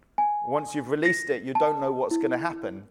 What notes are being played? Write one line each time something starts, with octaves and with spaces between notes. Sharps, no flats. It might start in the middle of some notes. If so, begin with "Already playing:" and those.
G#5
A#6
A5
E4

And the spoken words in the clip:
Once you've released it, you don't know what's going to happen.